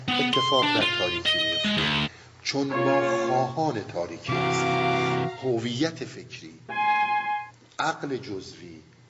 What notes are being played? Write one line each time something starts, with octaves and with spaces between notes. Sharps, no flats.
B3
C6
D4
F4
D#5
G#3
D2
A#3 C#4 F4 C#5
C3 E3 F#4 F5 A#5 D6
G#5 C6